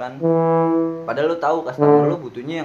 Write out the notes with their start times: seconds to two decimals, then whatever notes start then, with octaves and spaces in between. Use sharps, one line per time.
0.23 E3
1.79 D3